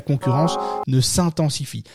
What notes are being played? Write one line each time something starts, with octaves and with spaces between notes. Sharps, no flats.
F#3
G#3
C4